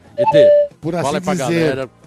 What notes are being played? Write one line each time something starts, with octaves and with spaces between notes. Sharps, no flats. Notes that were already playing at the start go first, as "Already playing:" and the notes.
D5
A5
D5